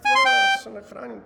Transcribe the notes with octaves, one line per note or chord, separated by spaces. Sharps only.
G#5
C6
G5